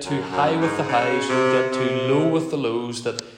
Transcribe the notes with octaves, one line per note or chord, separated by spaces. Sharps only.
F#2
F#2
G#2
C#3
C3
C3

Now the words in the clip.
too high with the highs, you don't get too low with the lows, that,